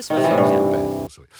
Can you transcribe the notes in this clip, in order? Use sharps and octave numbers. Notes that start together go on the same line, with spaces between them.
D#3
C3
E3
A2
G2